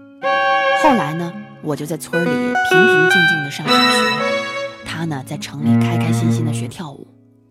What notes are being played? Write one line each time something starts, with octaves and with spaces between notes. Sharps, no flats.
C#5 G5
B4
B3
F#5
F#4
G5
A3 B3 E6 A#6
C#5
A#2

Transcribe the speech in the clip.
后来呢，我就在村里平平静静的上小学，他呢在城里开开心心的学跳舞。